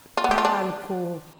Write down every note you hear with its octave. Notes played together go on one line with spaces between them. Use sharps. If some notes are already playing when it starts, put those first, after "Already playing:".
F4
B3
G4
F4
D4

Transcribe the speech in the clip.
palco,